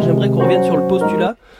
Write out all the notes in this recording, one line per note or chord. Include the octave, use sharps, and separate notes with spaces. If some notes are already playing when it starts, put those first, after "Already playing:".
Already playing: C3 D#3 G#3
F#3 C#4 F#4 C5
G#3 D#4 A#4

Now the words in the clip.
J'aimerais qu'on revienne sur le postulat.